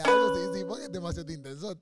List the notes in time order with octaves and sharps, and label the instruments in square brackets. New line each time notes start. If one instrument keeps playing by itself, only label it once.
[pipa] C#4 B4